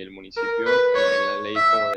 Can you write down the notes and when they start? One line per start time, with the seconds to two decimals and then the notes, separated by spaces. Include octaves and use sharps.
0.37 A#4
0.66 B4
0.96 C#5
1.56 E5